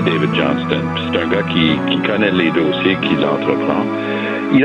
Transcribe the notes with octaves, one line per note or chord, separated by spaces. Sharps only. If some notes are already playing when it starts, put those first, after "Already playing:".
Already playing: A2 E3 A3 C#6 D6 E6
F#2 E3 B3
E6
E2 B2 F#3 C#4 G#6
E6
D6
A2 G#3 C#4 E4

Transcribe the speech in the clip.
David Johnston. C'est un gars qui, qui connaît les dossiers qu'il entreprend. Il